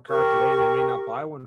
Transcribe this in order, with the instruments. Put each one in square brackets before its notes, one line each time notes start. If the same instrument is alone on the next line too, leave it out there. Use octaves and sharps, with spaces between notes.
[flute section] G4 A#4 C#6